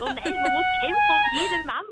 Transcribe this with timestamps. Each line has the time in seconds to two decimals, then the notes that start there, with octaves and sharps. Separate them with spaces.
0.23 F#5
0.90 G#5
1.24 A#5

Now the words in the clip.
oh nein, man muss kämpfen um jeden Mann,